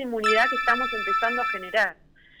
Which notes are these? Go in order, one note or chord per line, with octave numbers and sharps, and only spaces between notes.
E6 A6 D7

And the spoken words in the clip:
inmunidad que estamos empezando a generar.